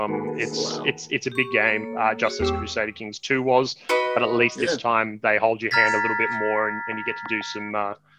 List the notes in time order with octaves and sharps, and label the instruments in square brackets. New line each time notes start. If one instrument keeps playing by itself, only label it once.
[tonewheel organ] D#3 A#3 F#4 G#4 A4 B4
[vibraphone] G4 C#6
A#3 A4 C#5
F#4 G#4 C#5
[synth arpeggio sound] E2 G4 E6 [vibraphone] G#3 C#6
[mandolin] F#4 B4 D#5 B5
[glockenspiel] A#5 F6 G#6 A6 B6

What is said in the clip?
Um, it's Wow. it's it's a big game, uh, just as Crusader Kings Two was, but at least this time they hold your hand a little bit more, and, and you get to do some uh,